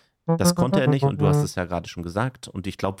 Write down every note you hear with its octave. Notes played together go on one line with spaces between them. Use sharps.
E3
F3
F3
G3
D3
C#3
D3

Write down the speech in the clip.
das konnte er nicht und du hast es ja gerade schon gesagt und ich glaube,